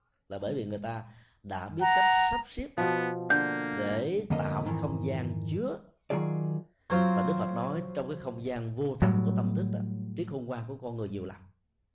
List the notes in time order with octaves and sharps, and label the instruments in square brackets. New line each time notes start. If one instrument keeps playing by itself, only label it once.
[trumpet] F#5 [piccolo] A#5
[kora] B2 F3 [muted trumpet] B3
[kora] D3 [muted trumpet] A#3 [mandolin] G6
[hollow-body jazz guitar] F2 D3 A#3 B3 D#5
F2 G#2 D#3 E3
D#3 F3 F#3 F4 G#4 D5
[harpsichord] F#3 C4 F4
[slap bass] A2 F#3 G3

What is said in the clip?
Là bởi vì người ta đã biết cách sắp xếp để tạo cái không gian chứa. Và Đức Phật nói trong cái không gian vô tận của tâm thức đó trí khôn ngoan của con người nhiều lắm